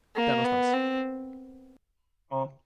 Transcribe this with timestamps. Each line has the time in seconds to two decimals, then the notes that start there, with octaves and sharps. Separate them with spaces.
0.16 A#3
0.44 B3
0.73 C4